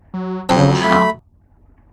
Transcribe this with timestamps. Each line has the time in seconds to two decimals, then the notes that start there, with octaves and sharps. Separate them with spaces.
0.14 F#3
0.49 F2 F#3 C4 G5 A5
0.82 A3 B5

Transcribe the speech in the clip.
都好。